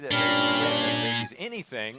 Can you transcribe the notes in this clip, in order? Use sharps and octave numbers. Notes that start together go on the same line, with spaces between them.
G2 A#2 C#4 D4 G5 B5 F6
G#5 G#6